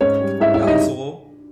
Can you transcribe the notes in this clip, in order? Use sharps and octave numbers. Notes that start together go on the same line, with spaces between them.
G#2 C#4 C#5
G3
G#2 E4 E5
E4 E5
G3
D#4 D#5